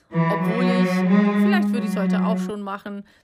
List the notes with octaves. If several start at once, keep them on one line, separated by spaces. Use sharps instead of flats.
E3
F#3
G#3
F#3